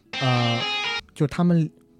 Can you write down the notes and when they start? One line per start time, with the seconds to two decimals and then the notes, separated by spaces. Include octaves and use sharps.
0.14 C4
0.37 C4
0.61 G#4
0.84 A#4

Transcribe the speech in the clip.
呃，就他们